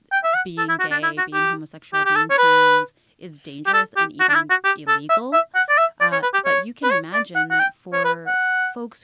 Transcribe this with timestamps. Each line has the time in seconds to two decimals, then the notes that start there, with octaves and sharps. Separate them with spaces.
0.12 G5
0.24 E5
0.34 F#5
0.58 A4
0.69 E4
0.79 F#4
0.91 D4
1.03 E4
1.18 F#4
1.33 G4
1.94 G4
2.05 G4
2.15 A4
2.30 C#5
2.38 B4
3.66 G4
3.73 A4
3.96 G4
4.20 F#4
4.29 D4
4.34 E4
4.50 F#4
4.64 G4
4.88 A4
5.09 E5
5.33 E5
5.55 F#5
5.69 D5
5.78 E5
6.01 D5
6.12 C#5
6.23 B4
6.34 G4
6.45 C#5
6.83 B4
6.91 C#5
7.13 D5
7.35 F#5
7.51 F#5
7.59 G5
7.93 C#5
8.04 B4
8.27 F#5